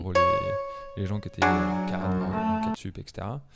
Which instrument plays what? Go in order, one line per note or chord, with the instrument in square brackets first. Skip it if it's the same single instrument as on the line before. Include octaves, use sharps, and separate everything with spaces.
[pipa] C#5
[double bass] F#3 [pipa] D4 F#4 G#4
[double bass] F#2
A3